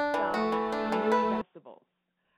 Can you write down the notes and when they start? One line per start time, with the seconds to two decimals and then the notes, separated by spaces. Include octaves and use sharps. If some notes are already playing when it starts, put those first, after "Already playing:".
Already playing: D4
0.14 E3
0.33 A3 F#4
0.52 E3
0.72 D4
0.92 E3
1.12 B4